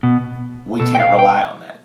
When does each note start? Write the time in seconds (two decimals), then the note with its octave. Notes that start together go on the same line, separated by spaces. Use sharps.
0.03 B2
0.80 B2 A4
0.95 G5
1.00 F5
1.19 G5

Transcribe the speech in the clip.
we can't rely on that.